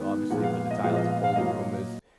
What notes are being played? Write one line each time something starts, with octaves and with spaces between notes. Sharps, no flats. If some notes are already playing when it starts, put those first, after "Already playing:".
Already playing: D#3 G#3 B3
A#2 F3 G#3 B3 F#5
F5
D#5
A#2 F3 G#3 B3 F5
D#5
F5
F5
A#2 F#3 A#3 D#5